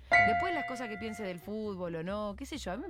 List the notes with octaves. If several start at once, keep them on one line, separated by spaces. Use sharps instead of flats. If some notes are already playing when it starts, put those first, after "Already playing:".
F5 B6 C#7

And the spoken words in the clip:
Mm. Después las cosas que piense del fútbol o no, qué sé yo, a mí me